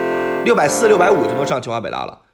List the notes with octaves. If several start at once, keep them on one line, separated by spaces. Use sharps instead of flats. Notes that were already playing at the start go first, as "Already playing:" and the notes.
Already playing: C3 F3 A3
D4
G2 D3 F3 A3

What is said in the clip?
六百四、六百五就能上清华北大了。